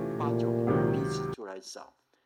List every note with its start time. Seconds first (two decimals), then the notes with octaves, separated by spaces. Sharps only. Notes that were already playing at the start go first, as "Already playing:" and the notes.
Already playing: C3 E3 A3 C#4 F4
0.17 A#2
0.67 C#2 C3 D#3 F#3